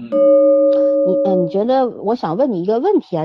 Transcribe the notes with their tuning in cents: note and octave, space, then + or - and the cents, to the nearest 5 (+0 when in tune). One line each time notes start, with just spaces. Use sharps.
D#4 -40 C#5 +0